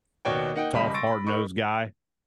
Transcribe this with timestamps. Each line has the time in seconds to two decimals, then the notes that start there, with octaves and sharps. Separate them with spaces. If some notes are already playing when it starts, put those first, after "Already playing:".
0.25 D#2 B2 F#4 C#5 D5 G5
0.54 A#3 D#4 F#5 G5
0.74 D#1 C#2 G3 D#5 B5 B6
0.94 C6 C#6 E6 A6 A#6 D7
1.07 B5
1.26 D#4 A#4 B5 C#6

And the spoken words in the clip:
tough, hard nosed guy,